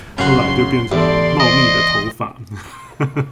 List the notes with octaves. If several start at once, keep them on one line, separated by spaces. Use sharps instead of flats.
F#2 C#3 C#4 F#4 C6
E2 G4 A4 D5 C6
C5 D#5 D#6